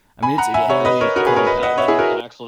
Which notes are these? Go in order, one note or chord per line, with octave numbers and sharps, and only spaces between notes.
G#5 B5
F#5 A#5
E5 G#5
C#5 E5
B4 D#5
A#4 C#5
F#4 A#4
G#4 B4
A#4 C#5
B4 D#5
D#5 F#5
C#5 E5
E4 G#4
F#4 A#4